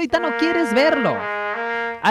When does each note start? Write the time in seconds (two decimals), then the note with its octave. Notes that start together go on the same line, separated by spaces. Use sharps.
0.12 A#3
1.18 G#3
1.54 A#3